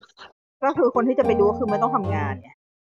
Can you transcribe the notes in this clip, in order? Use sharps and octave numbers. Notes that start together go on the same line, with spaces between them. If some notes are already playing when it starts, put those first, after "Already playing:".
G4
F2 A#3 F4 G5
D#3 G5
G2 G#3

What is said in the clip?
ก็คือคนที่จะไปดูก็คือไม่ต้องทำงานไง